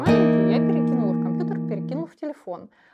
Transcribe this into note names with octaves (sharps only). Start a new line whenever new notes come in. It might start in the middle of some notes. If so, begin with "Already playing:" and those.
E3 A#3 D#4 D#5